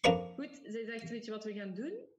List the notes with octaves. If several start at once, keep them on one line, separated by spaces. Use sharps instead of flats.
F2 A#3 D4 B4 C#6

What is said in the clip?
goed, zij zegt, weet je wat we gaan doen?